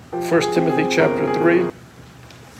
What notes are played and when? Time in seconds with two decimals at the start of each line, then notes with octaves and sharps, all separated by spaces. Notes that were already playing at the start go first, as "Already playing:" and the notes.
0.12 F3 G4
0.41 G#4
0.56 C4
0.69 G#4
0.99 G1 A#4
1.28 G#4
1.41 F3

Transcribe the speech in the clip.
First Timothy chapter 3.